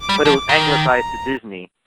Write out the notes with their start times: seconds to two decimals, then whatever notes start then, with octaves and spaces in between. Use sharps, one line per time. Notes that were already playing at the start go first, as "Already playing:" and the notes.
Already playing: D6
0.09 G3
0.25 F3
0.49 D#3
0.73 A#5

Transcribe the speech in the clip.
but it was anglicized to Disney